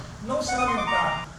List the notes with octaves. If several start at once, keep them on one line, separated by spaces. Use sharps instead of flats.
F#5
D#6
C6
D6
A#5